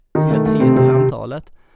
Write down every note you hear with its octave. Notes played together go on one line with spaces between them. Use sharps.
D#3 D#4
A3
A3
C3 C4
C3 C4